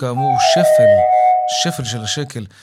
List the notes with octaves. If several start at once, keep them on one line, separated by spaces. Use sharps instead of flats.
G5
F#5
E5
D#5
F#5